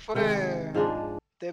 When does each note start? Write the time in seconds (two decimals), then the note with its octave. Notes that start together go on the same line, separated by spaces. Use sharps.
0.15 C3 D#3 G#3 G5
0.75 G#2 F3 G#3 D4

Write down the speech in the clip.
fue The